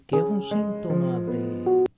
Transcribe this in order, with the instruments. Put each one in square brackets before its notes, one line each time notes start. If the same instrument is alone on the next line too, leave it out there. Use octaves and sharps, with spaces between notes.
[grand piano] C#3 [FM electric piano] G#4
[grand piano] G#3
F3
B3
[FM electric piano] F#4